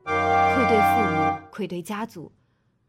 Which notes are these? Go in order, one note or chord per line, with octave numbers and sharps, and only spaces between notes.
F#2 D#3 F5 G5 D6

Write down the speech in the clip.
愧对父母，愧对家族。